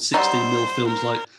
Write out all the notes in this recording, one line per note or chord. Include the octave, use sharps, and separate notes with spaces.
F#3 G3 D#4 C5
A#4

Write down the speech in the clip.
16 mil films like